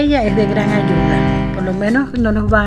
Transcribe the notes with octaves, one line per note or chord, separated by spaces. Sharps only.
C3 D#3 G3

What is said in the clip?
ellas es de gran ayuda. Por lo menos no nos van